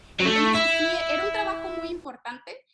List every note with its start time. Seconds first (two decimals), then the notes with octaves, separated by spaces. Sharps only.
0.20 F#3
0.25 A3
0.54 E4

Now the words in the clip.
Entonces, sí, era un trabajo muy importante